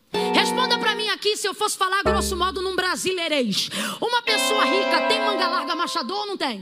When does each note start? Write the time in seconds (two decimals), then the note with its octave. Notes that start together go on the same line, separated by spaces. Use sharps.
0.14 F#3 B3 G#4 A#4 A5
2.05 C#2 G#3 G4 A4 A6 D#7
4.28 B3 C#4 C5 E5 G5 B5